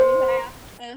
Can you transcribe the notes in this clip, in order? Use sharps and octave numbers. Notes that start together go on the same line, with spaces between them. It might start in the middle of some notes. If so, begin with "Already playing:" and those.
Already playing: C5